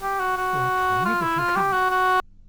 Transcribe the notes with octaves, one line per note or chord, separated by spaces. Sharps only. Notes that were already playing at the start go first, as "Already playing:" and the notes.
G4
F#4
F#4
F4
E4
F4
G4
F#4
F#4